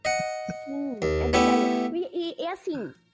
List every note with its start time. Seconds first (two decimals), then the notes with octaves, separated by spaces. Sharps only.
0.05 D#5 F#5
1.02 D#2
1.33 A3 B3 E4 G4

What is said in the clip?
Sim, é verdade. E, e, e assim,